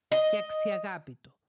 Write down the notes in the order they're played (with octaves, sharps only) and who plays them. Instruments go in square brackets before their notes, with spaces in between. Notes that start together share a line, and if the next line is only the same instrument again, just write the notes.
[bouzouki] D#5